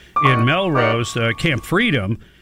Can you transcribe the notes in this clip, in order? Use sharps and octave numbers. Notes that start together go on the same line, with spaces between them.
D6
D#4 G4 A#4 D5 F#5 C#6
D#4 G4 A#4 D5 F#5 D6